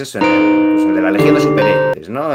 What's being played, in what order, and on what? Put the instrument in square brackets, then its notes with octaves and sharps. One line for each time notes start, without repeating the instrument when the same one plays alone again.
[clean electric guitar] D#4 B4 C5 [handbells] A#5 D7
[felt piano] D3 [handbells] G4
[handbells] C5 A#5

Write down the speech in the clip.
eso, en el, pues el de la Legión de Superhéroes, ¿no?